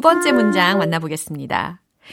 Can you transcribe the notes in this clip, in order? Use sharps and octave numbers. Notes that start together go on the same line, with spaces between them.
D4 F4
G4 D5
D4
G4 D5